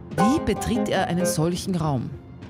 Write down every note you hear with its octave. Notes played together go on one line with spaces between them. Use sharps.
F4 G#4 C5 G5 C6
D4
G#3 C4
G3 B3
G#3 C4
G3 B3
F3 G#3